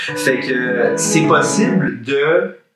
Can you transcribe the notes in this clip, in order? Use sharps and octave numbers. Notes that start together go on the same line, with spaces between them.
D3 B4
A3 C#4
E3
G#3 C#4
E3 B4
G#3 B3
G#4
C#3 E4
E3 A3 C#4
F#3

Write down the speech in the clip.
Fait que c'est possible de